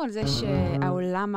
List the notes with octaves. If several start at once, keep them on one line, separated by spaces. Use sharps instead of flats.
C#3
A#2
C#3
F#2
C#3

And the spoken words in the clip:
על זה שהעולם